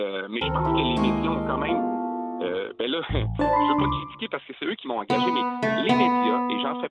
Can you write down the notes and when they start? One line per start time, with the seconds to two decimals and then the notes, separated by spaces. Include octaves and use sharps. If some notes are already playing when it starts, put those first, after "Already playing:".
0.41 C#2 D#3 C4 A4 A#4
0.65 C4 E4 G4
0.96 G#3 A#3 D#4 D#5 C#6 E6
1.69 B3 F4 A4 F5
3.09 A1
3.39 D4 C5 D5 A5
3.53 B5 C6
3.78 C#2 D6
5.10 B3
5.63 A3
5.89 B3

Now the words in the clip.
euh, mais je pense que les médias ont quand même euh, ben là, je veux pas critiquer parce que c'est eux qui m'ont engagé, mais les médias, et j'en fais